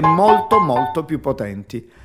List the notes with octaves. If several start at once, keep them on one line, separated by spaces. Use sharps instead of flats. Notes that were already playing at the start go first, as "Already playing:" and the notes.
G#5 C6
F#5 A5
G#5 C6
F#5 A5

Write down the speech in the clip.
molto molto più potenti,